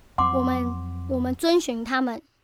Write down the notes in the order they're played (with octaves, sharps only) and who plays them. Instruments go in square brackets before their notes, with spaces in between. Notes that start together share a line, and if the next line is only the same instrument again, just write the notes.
[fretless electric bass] F2 F#3 C4 [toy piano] F#5 C6 D6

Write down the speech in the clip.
我们我们遵循他们，